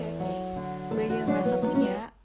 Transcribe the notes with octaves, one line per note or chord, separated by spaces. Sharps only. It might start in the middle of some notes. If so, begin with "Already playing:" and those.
Already playing: E2 A4
F#3
D3
E2 A4
F#4
F#3 D4
B3
F#3 B3
C#4
B3